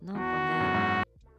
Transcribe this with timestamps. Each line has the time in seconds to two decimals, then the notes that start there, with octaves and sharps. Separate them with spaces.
0.15 E2 F#4
0.51 E2
0.60 F#2
0.74 G#2